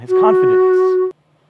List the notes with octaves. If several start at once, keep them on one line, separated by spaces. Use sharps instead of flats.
F#4